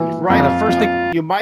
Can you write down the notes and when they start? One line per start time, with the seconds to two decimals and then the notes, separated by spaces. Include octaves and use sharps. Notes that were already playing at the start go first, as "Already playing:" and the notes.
Already playing: E3
0.30 F2 F4
0.68 F2